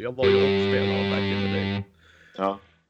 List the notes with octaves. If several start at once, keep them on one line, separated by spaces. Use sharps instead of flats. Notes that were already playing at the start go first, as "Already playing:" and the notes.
G2 G4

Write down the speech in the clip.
Jag var ju orkspelare back in the day. Ja.